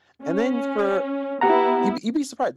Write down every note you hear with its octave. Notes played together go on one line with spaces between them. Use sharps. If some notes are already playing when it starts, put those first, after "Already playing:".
C#4
B3 E4 G4 F#5 A#5